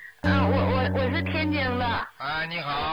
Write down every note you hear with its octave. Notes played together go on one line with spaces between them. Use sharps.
F#2 D4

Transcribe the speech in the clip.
嗯、我我我是天津的。哎，你好。